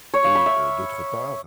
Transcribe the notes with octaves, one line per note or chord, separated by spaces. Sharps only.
C#5
F5
B5
E5